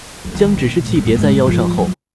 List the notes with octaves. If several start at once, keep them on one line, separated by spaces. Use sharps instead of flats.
F3
D#3
B2
B2
G#2
F#2
F#2
G#2
F3
F3
F#3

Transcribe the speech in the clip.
将指示器别在腰上后，